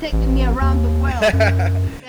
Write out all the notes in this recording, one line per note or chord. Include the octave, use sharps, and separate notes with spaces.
A1
D#2
F#2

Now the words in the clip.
taken me around the world.